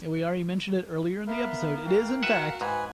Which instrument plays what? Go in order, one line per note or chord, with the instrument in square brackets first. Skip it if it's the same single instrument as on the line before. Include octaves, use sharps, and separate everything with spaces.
[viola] B3 [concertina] A#4 [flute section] E5 F5 B5
[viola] E3 [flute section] F5 G5
[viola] F#4 A#5 [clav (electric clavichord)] B4 E5 F#5
[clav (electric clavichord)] G#2 [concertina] B4 G#5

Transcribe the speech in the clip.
And we already mentioned it earlier in the episode. It is, in fact,